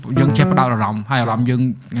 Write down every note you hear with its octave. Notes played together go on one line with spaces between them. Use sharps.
E3
A2
F#3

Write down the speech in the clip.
យើងចេះផ្ដោតអារម្មណ៍ហើយអារម្មណ៍យើង